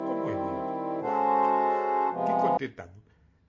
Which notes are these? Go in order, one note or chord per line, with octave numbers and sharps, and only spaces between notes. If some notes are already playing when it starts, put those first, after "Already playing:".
Already playing: D#3 G3 C4 E4
G#3 C#4 F#4 A4 C5
C3 F3 G#3 B3